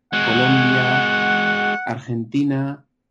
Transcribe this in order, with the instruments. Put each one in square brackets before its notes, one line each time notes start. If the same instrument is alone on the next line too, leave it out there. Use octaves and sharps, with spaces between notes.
[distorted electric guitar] G#3 F#4 [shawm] F#5